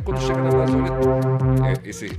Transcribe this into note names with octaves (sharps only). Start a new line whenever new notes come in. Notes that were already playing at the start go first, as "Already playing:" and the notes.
C3
C3